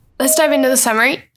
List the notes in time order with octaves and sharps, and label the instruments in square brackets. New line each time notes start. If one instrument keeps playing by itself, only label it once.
[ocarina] D#5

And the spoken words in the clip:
Let's dive into the summary.